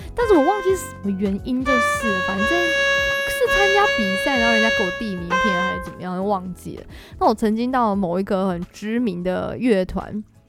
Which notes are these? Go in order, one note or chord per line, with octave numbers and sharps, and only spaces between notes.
C5
D5
C#5
C#5
C#5
C#5
C5